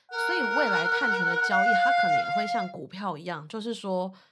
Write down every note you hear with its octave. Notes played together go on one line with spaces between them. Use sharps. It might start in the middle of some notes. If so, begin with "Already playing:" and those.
A#4 F#5
F5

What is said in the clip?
所以未来碳权的交易，它可能也会像股票一样，就是说，